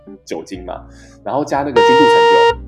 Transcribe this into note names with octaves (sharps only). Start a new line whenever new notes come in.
A#4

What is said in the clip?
酒精嘛。嗯、然后加那个君度橙酒，